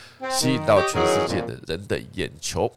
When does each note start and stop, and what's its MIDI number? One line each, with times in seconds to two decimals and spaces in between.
0.22 0.37 60
0.41 0.75 51
0.76 0.88 67
0.76 0.88 73
0.76 0.88 75
0.94 1.26 51
0.94 1.26 52
0.94 1.26 54
0.94 1.26 61
0.94 1.26 63
0.94 1.26 68
1.27 1.44 41
1.27 1.44 46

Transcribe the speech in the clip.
吸引到全世界的人的眼球。